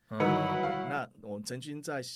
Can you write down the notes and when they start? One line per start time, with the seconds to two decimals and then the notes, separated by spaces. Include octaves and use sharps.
0.20 D3 D#3 F#3 G3 D#4 E4 B4 F#5
0.63 F5